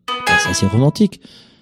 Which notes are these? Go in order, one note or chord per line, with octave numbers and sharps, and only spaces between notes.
B3
G#4 G#5
E4